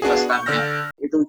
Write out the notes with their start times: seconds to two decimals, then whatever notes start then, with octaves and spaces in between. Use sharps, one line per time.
0.02 B3 D4 F#4 G#4
0.30 C#6 G6
0.46 D3 D5 E6 F6 A#6